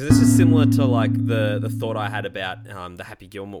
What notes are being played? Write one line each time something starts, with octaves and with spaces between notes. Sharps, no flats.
A2 B3 C#4